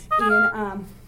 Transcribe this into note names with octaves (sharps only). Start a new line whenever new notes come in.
D#5
G#4
F5